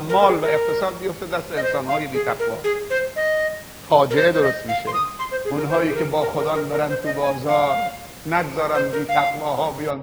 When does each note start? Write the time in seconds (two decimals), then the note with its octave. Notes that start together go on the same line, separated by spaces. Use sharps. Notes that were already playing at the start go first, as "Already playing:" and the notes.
0.09 A#4
0.19 A#4
0.27 G#4
0.44 A#4
1.57 D#5
1.63 C5
1.89 F5
2.14 G#4
2.39 A#4
2.64 G#4
2.90 C5
3.16 D#5
4.10 A#4
4.17 C5
4.33 C5
4.43 D#5
4.68 F5
4.87 C6
4.94 D#6
5.19 C6
5.31 C5
5.45 G#4
5.57 A#4
5.69 C5
5.90 G#4
5.95 A#4
6.21 A#4
6.38 A#4
6.55 A#4
6.72 A#4
6.89 C5
7.02 C5
7.05 D#5
7.22 G#5
7.48 F5
8.75 C5
8.93 A#4
9.09 F5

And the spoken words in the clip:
مال و اقتصاد بیفته دست انسانهای بی تقوا فاجعه درست میشه. اونهایی که با خدا برن تو بازار نگذارن بی تقواها بیان